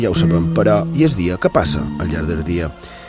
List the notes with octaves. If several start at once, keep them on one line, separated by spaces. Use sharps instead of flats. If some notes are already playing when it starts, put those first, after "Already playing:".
E3
D2